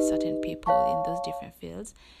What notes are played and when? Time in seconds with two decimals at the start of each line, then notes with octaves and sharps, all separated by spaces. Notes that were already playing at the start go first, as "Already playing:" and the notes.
Already playing: D#4 G4 B4 D#5
0.66 C#5 F5 A5 C#6